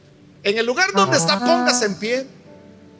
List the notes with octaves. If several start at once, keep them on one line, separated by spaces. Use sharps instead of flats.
G3
C3
E3
G3
B3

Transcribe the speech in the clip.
en el lugar donde está, póngase en pie